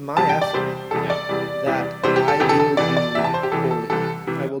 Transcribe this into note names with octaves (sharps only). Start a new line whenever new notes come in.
E2 C3 G3 A5
G5
D5
E2 C3 G3 C5
E2 C3 E3 G3 A4
D5
E2 C3 E3 G3
E2 C3 E3 G3
E2 C3 E3 G3 C5
G4
A4
E2 C3 E3 G4
A4
A4
E2 C3 E3 D5
D5
E2 C3 E3 E5
A5
C5
G4
E2 C3 E3 A4
A4
C2 C3 E3 A4
C3 E3